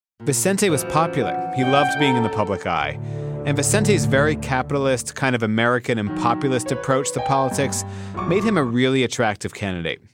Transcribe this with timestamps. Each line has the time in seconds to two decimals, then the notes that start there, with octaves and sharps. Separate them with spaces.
0.20 A#2
0.69 F#2 E3 F3
1.20 F#5
1.61 C#4 C#5 D#5 G5
1.99 A4 A#5
2.79 D2 A2 D3
6.07 D#3 F#3
6.66 B4 C#5
7.18 D#5 G5 G#5
7.51 G2
8.14 A#1 F#3 C#6 D6